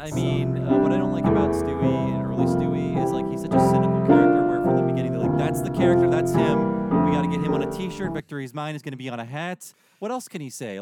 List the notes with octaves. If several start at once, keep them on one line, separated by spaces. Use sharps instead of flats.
C2 C3 F3
C3 G3 D4 G4
E2 E3 A3
C3 E3 G3 C4
F2 C3 G3 A#3 F4
E3 G3 C4 E4 G4
F2 C3 G3 C4 G4
D3 A3 D4 F4 A#4
C3 F3 C4 G4 A#4
D2 C3 E3 A#3 F4
F2 C3 F3 C4 F4
E3 G3 A#3
F2 D3 A3
D3 A3 D4 G4 A#4
E3